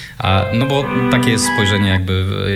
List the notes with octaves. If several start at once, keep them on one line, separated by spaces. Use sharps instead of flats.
C5
G3 B3
G#5 B5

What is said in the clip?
A, no bo takie jest spojrzenie jakby,